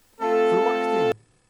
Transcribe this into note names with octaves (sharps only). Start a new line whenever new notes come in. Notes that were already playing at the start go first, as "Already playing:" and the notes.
A3 C4 F4 A4